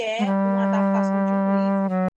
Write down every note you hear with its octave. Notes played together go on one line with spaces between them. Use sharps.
G#3
G3
F#3